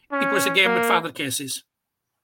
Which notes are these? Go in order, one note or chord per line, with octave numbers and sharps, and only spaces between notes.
C#4
A#3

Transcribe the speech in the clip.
it was a game with Father Casey's.